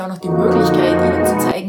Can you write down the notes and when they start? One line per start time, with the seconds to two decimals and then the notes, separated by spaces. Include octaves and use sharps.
0.19 F2 D3 F3 A#3 D#4 F#4
1.08 B2 G#3 B3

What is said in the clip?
auch noch die Möglichkeit, ihnen zu zeigen,